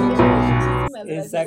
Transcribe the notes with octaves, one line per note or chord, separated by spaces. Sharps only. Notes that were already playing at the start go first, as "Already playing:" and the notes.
Already playing: B1 B2 G3 B3
B1
B2